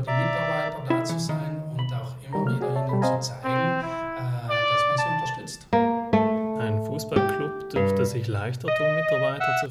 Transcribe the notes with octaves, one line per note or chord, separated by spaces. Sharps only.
D5 E5 A#5 D6
E4
E3
D#3
B5
D#3 G3 A#4 A#5
F#3 A3 A#3 F6
F#4 G#4 D5
C#5 E5 A5
G3 A4 B5
C4 C5 D#5 F5 G#5 A#5
C4
E4
D5
A5
A#3
A3
G4
G2
D#5
E5 F#5 E6